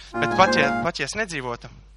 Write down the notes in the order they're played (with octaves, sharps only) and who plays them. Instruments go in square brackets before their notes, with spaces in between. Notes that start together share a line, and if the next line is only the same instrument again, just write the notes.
[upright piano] A#2 [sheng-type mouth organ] F4
[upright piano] G#2 [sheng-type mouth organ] G#5
[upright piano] A#2 [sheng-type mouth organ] C5
[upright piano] A#2 [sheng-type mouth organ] F5